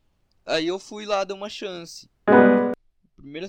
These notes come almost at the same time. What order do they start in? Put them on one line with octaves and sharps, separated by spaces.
G#3 B3 G3